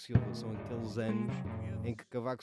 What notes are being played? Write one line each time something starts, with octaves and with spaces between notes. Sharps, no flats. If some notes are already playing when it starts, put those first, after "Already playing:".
A#2 D#3 A3 B3
D1 G1
G#3
C3 F#3
F2 A2